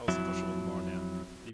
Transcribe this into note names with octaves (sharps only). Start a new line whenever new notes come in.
F2 F#3 E4